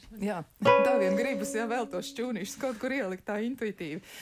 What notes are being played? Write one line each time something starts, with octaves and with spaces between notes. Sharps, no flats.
C#4 B4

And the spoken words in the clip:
Jā, tā vien gribas, ja vēl tos šķūnīšus kaut kur ielikt tā intuitīvi.